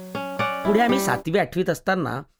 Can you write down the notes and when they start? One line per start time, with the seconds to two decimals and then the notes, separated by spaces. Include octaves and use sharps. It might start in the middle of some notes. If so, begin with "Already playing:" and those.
Already playing: F#3
0.15 C#4
0.39 C#4 D5 F#5
0.65 E4
0.89 G3